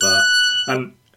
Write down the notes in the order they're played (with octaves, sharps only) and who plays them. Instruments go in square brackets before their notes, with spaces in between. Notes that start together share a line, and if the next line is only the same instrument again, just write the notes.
[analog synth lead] F#6